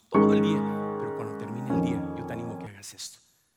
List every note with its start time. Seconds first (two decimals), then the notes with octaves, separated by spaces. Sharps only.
0.14 G#2 D#3 G#3 C#4 C#6
1.70 F2 D#3 C#4